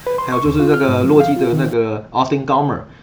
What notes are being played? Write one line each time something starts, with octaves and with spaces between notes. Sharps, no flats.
B4
C6
C#6
D#2
F4
F6
G#2
F3
F5
F4
D#3